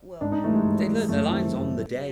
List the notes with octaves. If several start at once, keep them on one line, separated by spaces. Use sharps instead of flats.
G#2 D4
D#4
E3 G3 A3
G#3
G#2
E3 G3
F#2 A3
D#3 G3 C4 E4
F#2